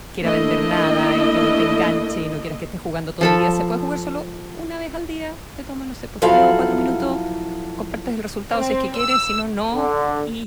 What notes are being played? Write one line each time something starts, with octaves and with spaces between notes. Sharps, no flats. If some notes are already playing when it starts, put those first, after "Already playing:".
A3 A#3 D4 E4 D#5
F3 A4 B5
F3 F#3 E4 A4 F5 F#5
C4
E6
D3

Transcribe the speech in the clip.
quiera vender nada y que no te enganche y no quieras que estés jugando todo el día. Se puede jugar solo una vez al día, te toma, no sé, pues tres o cuatro minutos, compartes el resultado si es que quieres, si no, no, y